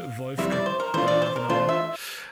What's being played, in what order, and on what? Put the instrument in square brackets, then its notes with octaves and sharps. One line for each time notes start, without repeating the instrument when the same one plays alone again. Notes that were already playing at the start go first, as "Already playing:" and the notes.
Already playing: [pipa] F5
[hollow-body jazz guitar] F2 C3 G3 C4 E4 [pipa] E5
[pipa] D5
C5
A#4
[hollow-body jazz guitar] E3 A3 D4 F4 [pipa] C5
[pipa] D5
C5
A#4
[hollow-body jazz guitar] E3 A3 D4 F4 [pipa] C5
[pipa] E5